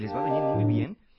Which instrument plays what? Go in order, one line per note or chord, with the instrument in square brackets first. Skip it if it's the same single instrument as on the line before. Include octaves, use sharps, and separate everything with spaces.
[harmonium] A#3 D4 G4
[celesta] D#5
[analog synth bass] A2 [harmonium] F#3 [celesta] D4